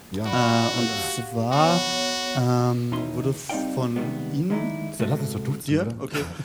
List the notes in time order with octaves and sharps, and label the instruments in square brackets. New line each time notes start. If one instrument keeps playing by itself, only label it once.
[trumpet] F#4 [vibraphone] D5 B5 C#6
[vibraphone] G4 F5
[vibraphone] B3 C#5 [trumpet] F#4
[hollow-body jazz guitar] D#2 D#3 E3 C#4 D#4 C6
G3 C4 D#4 D5 F5 G5
C3 D#3 F3 G3 G#3 B3
D3 D#3 G#3 A3 D#4 E4
C3 G#3 A3 F#4 A4